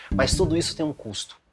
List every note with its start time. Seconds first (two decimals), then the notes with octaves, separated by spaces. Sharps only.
0.12 G2
0.22 F2
0.32 D3
0.43 G#2